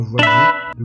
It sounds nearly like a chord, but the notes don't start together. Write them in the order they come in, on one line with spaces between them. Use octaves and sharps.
D4 E5 B4